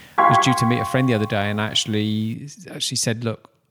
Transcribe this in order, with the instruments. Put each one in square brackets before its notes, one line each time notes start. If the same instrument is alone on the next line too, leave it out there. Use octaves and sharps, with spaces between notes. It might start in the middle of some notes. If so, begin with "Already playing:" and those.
[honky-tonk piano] F5 G5 C6 C#6 G#6 B6